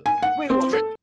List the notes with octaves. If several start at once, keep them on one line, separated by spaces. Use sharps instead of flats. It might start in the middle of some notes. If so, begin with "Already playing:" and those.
G#5
F#5
C4
A4